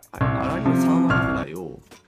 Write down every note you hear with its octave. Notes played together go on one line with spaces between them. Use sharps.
C2
C3 F3
C2 F6